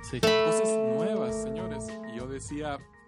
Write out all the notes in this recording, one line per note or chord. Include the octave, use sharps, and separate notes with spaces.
A3 B5